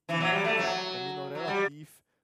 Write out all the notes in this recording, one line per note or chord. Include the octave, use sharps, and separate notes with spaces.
E3
F#3
G3
A3
F#3
F#3
G3